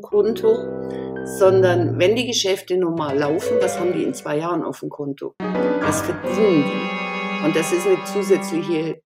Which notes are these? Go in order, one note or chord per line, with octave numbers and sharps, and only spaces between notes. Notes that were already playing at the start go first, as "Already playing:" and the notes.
C2 F#4
B4 E5
G6
A#2
C3
E4
A4
B4 C#5
G3 F4
F#4
F#3 D#4 G#4
B3 C#4 D4 B4
G1 G2 D#4 D6 F6 G#6
F#3 G3 B3 G#4 C5 C#5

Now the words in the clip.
Konto, sondern wenn die Geschäfte normal laufen, was haben die in zwei Jahren auf dem Konto? Was verdienen die? Und das ist eine zusätzliche